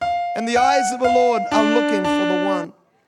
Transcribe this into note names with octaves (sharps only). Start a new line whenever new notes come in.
F5
F#5
F5
D4
D4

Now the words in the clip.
and the eyes of the Lord are looking for the one.